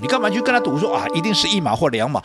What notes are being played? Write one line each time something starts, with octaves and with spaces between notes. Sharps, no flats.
D4 B4